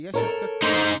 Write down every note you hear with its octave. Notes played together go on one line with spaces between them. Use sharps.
A4 A#4 C#5
D#4 C5